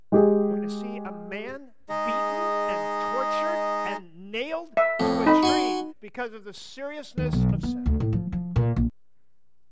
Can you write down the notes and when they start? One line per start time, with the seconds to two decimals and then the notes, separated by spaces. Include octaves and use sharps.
0.12 G#3 G4 G#4
1.89 G#3 D#4 G#4 D#5
4.77 E5
5.00 F2 A2
5.27 D#4 B5
5.43 F#4 G#5 C6
7.18 D#2
7.33 B1
7.49 D#3
7.63 B3
7.86 D2
8.00 A2
8.13 F3
8.32 F3
8.56 A#2
8.76 A#1